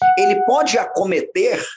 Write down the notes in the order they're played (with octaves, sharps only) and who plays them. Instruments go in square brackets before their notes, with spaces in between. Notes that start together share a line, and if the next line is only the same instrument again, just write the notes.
[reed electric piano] F#5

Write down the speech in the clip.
ele pode acometer